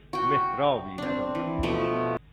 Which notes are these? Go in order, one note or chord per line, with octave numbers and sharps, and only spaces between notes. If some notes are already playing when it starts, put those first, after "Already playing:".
F#4 G5
C4 D4
E3
B2 F3 A3